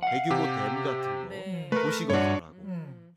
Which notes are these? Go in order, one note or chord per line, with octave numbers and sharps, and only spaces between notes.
F5 F#5
C3 G4
A3 A#4 B4
G2 D4 F#4 C#5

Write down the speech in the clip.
대규모 댐 같은 거 네. 도시 건설하고 음.